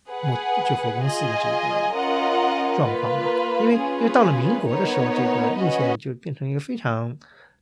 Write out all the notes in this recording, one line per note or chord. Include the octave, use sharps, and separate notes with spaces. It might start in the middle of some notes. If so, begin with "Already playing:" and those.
G#4 B4 F#5
F4 G#4 D#5 G#5
C#4 F4 A#4 D#5 F#5
A#3 F4 B4
C#4 F4 G#4 B4
B3 D#4 A#4 C#5
C#4 F#4 B4 D#5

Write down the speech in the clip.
木就佛宫寺的这个状况吧。因为因为到了民国的时候，这个应县就变成一个非常